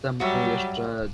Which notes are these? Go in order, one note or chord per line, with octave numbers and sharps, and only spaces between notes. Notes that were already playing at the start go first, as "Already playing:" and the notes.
F#3 G3 F#4 E5 A#5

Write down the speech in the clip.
temu, jeszcze